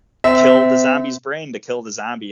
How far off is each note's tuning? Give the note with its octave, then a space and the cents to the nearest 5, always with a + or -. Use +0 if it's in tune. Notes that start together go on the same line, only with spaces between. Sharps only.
C4 -30 E5 -10